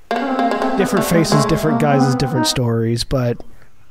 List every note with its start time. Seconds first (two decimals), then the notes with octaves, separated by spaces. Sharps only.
0.11 A#3
0.16 B3
0.21 C#4
0.27 C4
0.39 A#3
0.51 G#3
0.62 A3 C4
0.80 B3
0.97 G3 A3
1.14 G#3
1.32 G#3 A3
1.67 A#3
1.90 C4
2.02 B3
2.35 D#4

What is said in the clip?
Different faces, different guises, different stories, but